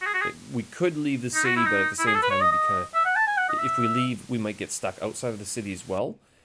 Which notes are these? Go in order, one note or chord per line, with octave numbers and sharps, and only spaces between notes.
F#4
G#4
F#4
G#4
D#4
F#4
E4
D#4
E4
G#4
A4
B4
C#5
D#5
D#5
E5
F#5
A5
G#5
F#5
D#5
E5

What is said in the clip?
It, we could leave the city, but at the same time, it'd be kind of if we leave, we might get stuck outside of the city as well,